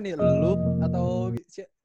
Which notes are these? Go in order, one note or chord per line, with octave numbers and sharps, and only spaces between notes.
F2 C3 F3 A#3 D#5
F2 C3 F3 A#3
A#2 A#3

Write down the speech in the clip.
nih? Lu atau si-